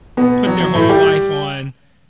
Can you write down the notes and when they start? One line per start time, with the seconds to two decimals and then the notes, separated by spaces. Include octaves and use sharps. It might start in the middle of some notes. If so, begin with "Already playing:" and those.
0.17 B2 B3
0.47 F#3
0.61 F#3
0.75 A2 A3
0.89 G3 G4